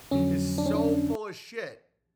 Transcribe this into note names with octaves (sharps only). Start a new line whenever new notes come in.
F2 D3 F#3 C#4
D4
C#4
D4